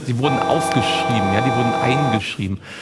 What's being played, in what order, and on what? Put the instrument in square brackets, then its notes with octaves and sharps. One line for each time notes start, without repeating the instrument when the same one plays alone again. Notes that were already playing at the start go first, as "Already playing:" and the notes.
[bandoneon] F#2 E3 G5 D6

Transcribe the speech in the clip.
Die wurden aufgeschrieben, ja, die wurden eingeschrieben.